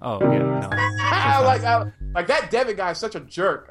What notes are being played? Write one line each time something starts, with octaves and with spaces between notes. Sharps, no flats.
C3 D#3 G3
G#2 G#6
G1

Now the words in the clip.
Oh yeah, no. Like I, like that Devin guy is such a jerk.